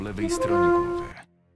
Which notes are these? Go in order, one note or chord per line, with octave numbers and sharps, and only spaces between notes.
E4
F4
C5
F4